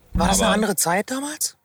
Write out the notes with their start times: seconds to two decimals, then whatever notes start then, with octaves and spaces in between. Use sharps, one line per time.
0.15 F#3